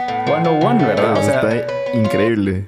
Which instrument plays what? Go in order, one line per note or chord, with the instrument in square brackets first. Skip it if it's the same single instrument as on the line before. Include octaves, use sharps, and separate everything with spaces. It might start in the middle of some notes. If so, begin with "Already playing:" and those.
Already playing: [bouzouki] B3 [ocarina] F#5
[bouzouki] A2
F3
F3
C#3
A3
[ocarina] C#5
[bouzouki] A2 [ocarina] D5
[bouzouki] C#4
B2
B2
[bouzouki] B4 [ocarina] C#5
[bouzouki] B3
F4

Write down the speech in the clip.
one one, ¿verdad? o sea, está increíble.